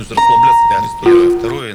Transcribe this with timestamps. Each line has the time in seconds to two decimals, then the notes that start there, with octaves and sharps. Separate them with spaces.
0.17 A#5
1.06 F4